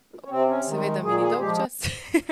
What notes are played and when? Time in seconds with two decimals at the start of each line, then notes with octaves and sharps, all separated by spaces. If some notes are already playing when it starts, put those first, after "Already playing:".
0.24 C#4
0.30 C3 C4
0.48 C#4
0.67 D#3 G#3
1.03 A#2 G#4
1.22 G#4
1.39 F3 G#3 G4